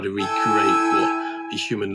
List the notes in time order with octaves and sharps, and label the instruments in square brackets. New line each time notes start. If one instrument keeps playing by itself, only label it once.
[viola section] E4 G#5 [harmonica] A4 G5 E6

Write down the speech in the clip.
to recreate what a human